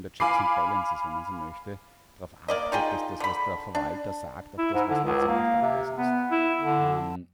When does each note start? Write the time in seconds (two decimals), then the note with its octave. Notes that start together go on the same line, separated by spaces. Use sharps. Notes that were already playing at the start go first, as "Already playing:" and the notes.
0.20 F5 G#5 B5 D6 C7
2.48 A#3 D5 D#5
2.72 D#4 F4 G#4 G5
3.20 D3 B5
3.75 D4
4.58 E4
4.74 G#2
4.90 D3
5.04 C#2
5.28 A#3
5.62 C3
5.96 B3
6.31 E4
6.61 D3